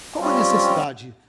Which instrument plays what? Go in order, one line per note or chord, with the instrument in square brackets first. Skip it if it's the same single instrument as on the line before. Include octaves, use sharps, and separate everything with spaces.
[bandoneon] G3 C4 C#4 F4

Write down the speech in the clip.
Qual a necessidade?